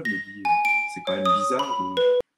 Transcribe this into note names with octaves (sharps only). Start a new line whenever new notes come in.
A#6
G#5
D7
C#5
D#6
B5
B4